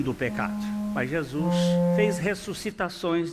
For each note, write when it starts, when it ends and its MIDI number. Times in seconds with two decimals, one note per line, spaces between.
0.23 1.13 56
1.36 2.21 53